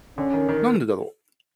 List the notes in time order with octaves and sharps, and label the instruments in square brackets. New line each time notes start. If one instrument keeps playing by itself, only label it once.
[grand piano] D3 [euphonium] C#4
[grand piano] D#3
D#3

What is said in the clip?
なんでだろ